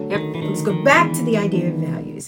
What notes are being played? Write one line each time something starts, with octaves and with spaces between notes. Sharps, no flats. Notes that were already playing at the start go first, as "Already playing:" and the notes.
Already playing: D3 F#3 A3
D#3
E3
D3 D#3 F#3 A3
D#3
F3
D#3 E3 G#3 B3 D4
D#3 G#3 B3 D4